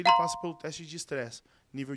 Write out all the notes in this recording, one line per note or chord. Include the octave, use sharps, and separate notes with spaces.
F5 A#5 C6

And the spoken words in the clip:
ele passa pelo teste de estresse. Nível